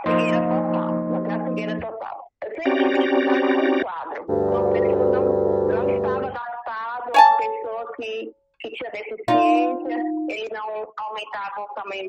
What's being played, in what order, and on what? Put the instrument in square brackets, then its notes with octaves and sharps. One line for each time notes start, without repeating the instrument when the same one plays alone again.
[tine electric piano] F3 A#3 D#4 C5 D#5 C6
[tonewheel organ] C4 C#4 F#4 G4 D5 A#5
[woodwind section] D2 G2
[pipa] C#5 G#5 A5
[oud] D#4 F4